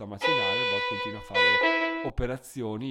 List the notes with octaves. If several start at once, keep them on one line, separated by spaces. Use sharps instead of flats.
B4
B4
E4